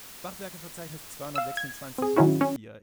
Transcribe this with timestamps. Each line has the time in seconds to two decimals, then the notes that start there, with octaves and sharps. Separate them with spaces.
1.36 F5 E6
1.57 G#6
1.98 C4 G#4
2.16 D#3 F#3 C#4 E4 F#4
2.41 C#4